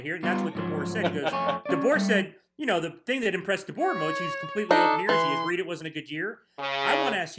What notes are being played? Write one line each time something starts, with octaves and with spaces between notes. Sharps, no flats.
G3 B3 D#4 F4
G#2 F3 F#3
F2 A3 C#5 G#5
C#4 D5
G3 A3
C#5
D4 D#4 A4
E3 C6
C#3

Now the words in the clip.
to hear it. And that's what DeBoer said. He goes, DeBoer said, you know, the thing that impressed DeBoer most, he was completely open ears. He agreed it wasn't a good year. I want to ask